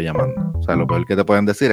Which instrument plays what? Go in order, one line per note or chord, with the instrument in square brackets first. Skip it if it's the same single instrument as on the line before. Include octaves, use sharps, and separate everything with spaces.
[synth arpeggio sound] B4
[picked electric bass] C3 [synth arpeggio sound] C5
[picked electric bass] E3 G3
E2
C3 G3 C4
[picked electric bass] B2 [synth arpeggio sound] B5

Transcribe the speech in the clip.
llamando. O sea, lo peor que te pueden decir